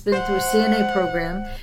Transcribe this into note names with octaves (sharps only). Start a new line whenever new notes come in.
C5 F#5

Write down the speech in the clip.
been through a CNA program